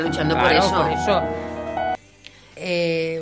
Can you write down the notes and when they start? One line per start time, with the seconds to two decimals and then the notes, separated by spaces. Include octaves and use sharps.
0.06 E2 D#3 F#3 C#4 F#5
0.25 G#5
0.39 F#5
0.44 G#5
0.62 A#5
0.77 G#5
0.92 F#5
1.06 E5
1.20 A#2 A#3 D#4
1.56 D#5
1.66 E5
1.77 F#5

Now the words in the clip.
luchando por eso. por eso. Eh,